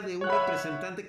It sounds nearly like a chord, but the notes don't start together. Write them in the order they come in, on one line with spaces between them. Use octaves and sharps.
C#5 F#6 F#5 B5 E5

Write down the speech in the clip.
de un representante